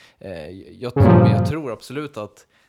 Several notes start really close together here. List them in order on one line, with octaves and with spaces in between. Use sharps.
C#3 G2 A#2 F3